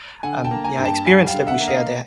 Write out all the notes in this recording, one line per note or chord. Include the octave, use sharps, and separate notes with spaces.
D3 F#5 G#5
G5 A5
A#3
G#5 A#5
G2
G5 A5
G3 F#5 G#5
F5 G5
D3
E5 F#5
A#3
D#5 F5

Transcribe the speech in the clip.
um, yeah experience that we share there.